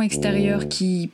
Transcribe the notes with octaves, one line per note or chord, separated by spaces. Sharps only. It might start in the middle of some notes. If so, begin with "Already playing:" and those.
D2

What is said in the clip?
extérieure qui